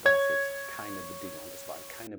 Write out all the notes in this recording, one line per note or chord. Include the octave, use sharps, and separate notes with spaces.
C#5 G#6